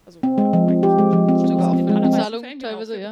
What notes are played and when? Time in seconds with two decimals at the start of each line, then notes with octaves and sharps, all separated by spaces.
0.23 C4
0.38 G#3
0.53 F3
0.68 C4
0.83 G4
0.98 G#3
1.13 F3
1.29 C4
1.44 C4
1.59 F3
1.73 C4
1.89 G#3
2.04 C4